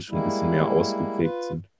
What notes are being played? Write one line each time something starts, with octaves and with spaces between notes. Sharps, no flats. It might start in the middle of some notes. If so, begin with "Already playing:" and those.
G3 G#3 A#3 E4
F4 B4